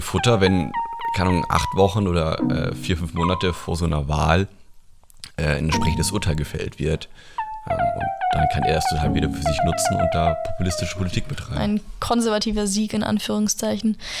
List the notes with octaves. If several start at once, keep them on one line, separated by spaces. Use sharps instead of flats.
G5
G#5
A#5
A#5
A#5
B5
C#3 F#3 B3 D#4
B5
C6
G2 E3 G3 A#3 A#5
A5
E5
F5
G5
F#5
F5
F#5
F#5
G5
F#5
G#2 D#3 F#3 A3 C#4
E5
F5
E5
F5
E5
F5
E5
D#5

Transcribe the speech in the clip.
Futter, wenn, keine Ahnung, acht Wochen oder äh, vier, fünf Monate vor so einer Wahl äh, ein entsprechendes Urteil gefällt wird. Ähm, und dann kann er das halt wieder für sich nutzen und da populistische Politik betreiben. Ein konservativer Sieg in Anführungszeichen.